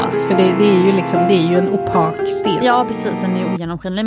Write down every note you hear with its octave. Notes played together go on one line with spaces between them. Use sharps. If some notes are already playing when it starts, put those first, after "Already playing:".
Already playing: C3 E3 A3 A4 A#4
G#4
F4
E4
F4
G4
G#4
G4
A4
B2 F#3 A#3 D#4 G4 A4